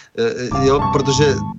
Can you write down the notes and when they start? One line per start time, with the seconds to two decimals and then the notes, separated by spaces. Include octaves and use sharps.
0.51 D1 G2 C#3 F5 D6
0.79 G2 C3 A5 C#6
1.16 D#2 G#2